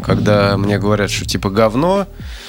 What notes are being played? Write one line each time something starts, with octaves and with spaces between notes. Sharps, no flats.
A2 E3 A#3 B3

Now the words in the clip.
Когда мне говорят, что типа говно,